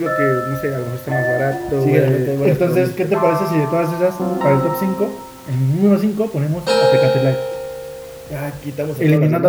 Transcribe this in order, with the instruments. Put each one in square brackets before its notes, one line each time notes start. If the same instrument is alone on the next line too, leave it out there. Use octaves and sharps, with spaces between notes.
[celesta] C5 D#5 E6 A6
E4 D5 D#5 F#5 A6
F4 F#5
[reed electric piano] E5 A5 C6 D6
F#3 C4 F4
C4 A#5 E6
[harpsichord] C4 A#4 G#5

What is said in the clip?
lo que, no sé, a lo mejor está más barato, Sí, güey. bueno, Entonces, ¿qué te parece si de todas esas, para el top 5, en el número 5 ponemos a Tecate Light? Ah, quitamos a Eliminando